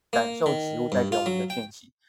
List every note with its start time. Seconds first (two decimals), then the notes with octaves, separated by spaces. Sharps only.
0.13 A#3
0.46 D#3
0.92 G2
1.12 F4
1.26 F#3
1.50 G5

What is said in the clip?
感受植物带给我们的讯息，